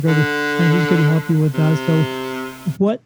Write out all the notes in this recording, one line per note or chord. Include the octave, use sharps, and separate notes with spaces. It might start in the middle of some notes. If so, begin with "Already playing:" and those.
D3
C3